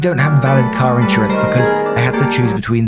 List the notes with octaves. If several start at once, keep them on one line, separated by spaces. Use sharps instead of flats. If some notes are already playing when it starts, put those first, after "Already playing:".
Already playing: F#3 F#4
A#2
A3 A4 B4
A#2
G3 A4 B4
D#3 A#4 C5
B3 G#4 A#4
D4
A#3 G4 A4
F#3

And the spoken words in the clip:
don't have valid car insurance because I had to choose between